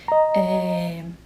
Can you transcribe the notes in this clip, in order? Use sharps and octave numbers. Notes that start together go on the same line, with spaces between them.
D#5 A#5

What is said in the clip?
é,